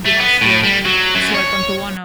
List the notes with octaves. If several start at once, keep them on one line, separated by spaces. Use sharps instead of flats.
A3
B3
A2
G3
F#3
F#2
C#5